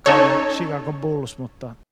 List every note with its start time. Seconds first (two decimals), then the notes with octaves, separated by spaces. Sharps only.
0.06 C#4 D#4 A4 C#5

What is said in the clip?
kauden Chicago Bulls, mutta